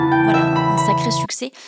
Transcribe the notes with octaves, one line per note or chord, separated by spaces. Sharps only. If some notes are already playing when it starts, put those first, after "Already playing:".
Already playing: E2 C#3 E3 A5 B5
G5
E5
B5
B5